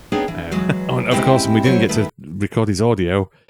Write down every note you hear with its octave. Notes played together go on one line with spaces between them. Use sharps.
B3 C4 D4 D#4 G#4 C#5
E3
E3 F#3 G#3
G#3 C4 C#4 E4 G4
F#3 C#4 E4 C5 C#5
D#3 G3 A3 E4 B4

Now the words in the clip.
Um, oh, and of course, and we didn't get to record his audio,